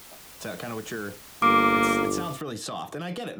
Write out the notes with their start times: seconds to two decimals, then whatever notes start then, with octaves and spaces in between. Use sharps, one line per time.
1.42 G1 A#3 D6